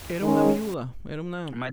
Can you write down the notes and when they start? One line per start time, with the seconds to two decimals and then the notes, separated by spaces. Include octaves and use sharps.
0.21 D#3 G#3 C#4